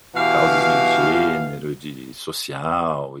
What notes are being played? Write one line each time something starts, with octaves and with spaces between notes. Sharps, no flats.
B2 E3 G4 F5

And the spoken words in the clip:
Causas de gênero, de social,